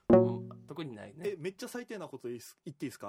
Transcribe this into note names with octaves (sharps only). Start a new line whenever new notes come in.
A#2 F#3